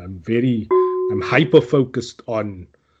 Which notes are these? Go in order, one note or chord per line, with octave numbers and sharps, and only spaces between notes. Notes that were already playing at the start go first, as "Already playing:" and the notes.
F#4